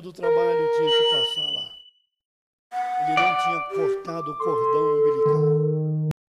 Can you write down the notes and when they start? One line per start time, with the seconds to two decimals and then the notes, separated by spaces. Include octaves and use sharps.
0.23 A#4
0.86 F#7
2.73 F#5
3.17 D5
3.71 G4
4.07 D6
4.40 A4 C6
5.26 D#3